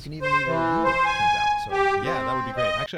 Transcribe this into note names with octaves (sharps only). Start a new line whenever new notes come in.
C5
E3
C5
G#5
G4
C4
D#5